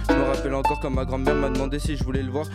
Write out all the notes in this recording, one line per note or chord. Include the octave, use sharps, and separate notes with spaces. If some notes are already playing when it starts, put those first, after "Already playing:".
C#4 D#4 E4 F#4 B4
A5
A3 F#4 A4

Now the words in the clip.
Je me rappelle encore quand ma grand-mère m'a demandé si je voulais le voir.